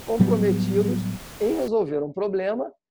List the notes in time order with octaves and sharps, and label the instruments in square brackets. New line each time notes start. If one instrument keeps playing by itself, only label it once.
[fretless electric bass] A2 F#3 G3 B3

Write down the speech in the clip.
comprometidos em resolver um problema